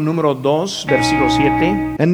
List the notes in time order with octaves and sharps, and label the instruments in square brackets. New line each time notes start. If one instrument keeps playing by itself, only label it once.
[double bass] B1 D#4 [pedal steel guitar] C#4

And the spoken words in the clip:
número 2, versículo 7. And